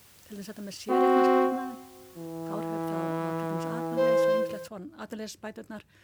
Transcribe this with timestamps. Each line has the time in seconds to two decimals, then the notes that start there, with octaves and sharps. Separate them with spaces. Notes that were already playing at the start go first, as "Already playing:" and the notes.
0.90 C4 F#4
2.17 E3
3.97 C5